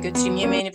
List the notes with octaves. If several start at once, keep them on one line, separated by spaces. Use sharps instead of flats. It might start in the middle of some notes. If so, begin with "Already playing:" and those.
Already playing: E2
B3
F#3
A#3 C#4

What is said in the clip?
götüreyim yemeğini